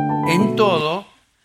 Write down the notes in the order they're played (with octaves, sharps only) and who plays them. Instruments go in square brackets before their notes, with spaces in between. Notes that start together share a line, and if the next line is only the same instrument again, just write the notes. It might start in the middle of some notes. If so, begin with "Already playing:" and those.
Already playing: [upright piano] D3 A3 G5
A5
B5
B2 A3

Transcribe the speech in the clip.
en todo,